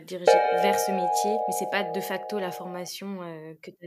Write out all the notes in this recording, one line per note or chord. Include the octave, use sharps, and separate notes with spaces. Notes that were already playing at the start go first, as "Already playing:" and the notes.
A#4 C5 D5 D#5 F#5 G#5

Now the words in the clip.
te diriger vers ce métier, mais c'est pas de facto la formation euh, que tu